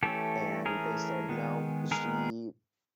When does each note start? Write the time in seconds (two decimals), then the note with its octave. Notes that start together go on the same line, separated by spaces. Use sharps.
0.03 E3 A3 C#4 G4 A4
0.65 E3 A3 C#4 G#4 A#4
1.29 D#3 G#3 B3
1.91 D#3 G#3 B3 G#4 A#4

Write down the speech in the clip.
And they said no, she